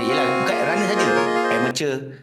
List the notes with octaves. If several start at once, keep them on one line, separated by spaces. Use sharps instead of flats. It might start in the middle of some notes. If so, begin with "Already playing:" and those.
Already playing: C4 F#4
F5 G#5
A#3 F4 G#4
C5 D#5
C5
A#4 C#5
D#5
F5
C5 D#5